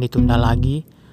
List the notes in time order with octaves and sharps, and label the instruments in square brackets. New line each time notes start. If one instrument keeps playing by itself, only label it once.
[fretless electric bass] F1 B3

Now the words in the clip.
ditunda lagi,